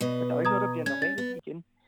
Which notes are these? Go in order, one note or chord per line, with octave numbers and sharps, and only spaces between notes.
B2 B4 D#5
A#5 D#6 G#6
C#4 G#6
A6
B3